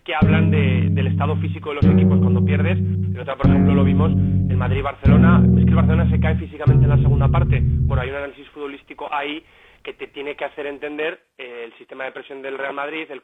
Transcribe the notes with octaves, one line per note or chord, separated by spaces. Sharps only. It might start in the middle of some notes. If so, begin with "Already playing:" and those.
G2 E3 G#3
G2 D#3 F#3
G1 F#2 C#3
E2 B2 F#3 A#3
E1 D2 C3